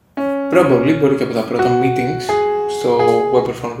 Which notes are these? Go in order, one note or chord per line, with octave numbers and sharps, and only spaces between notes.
C#4
C#4
F#4
G#4
G#4